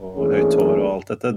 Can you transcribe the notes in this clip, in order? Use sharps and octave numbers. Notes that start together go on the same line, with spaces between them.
E3 A3 A#3 C#4 D4 G#4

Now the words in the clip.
og høyt hår og alt dette.